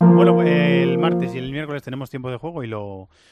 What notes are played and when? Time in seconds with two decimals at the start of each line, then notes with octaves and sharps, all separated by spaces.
0.01 F3 A#3